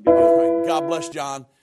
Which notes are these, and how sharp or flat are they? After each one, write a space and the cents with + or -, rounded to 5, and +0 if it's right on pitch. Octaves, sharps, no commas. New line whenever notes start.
E4 +30 B4 +0